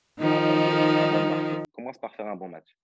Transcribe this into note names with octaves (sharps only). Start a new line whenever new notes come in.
D#3 F3 D#4